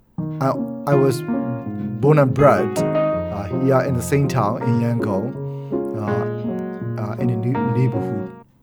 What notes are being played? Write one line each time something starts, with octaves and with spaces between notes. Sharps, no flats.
D#3
A#3 C#4
D#3 F4
A#3
C#4
G#2
D#3 G#3 C4
G#2 G#4
F#4
D#3 G#3 C4 D#4
D#4
F2
C3 F3 C4 F4
F2
C3 F3 C4 F4
C#3 A#3
G#3 C#4 F4
C#3
G#3 C#4 F4
A#2 G#3
F#3 A#3
A#2
F#3 A#3
G#2 A#3
F#3 C#4 F#4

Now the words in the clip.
I, I was born and bred uh, here in the same town in Yangon, uh, uh, in a new neighborhood,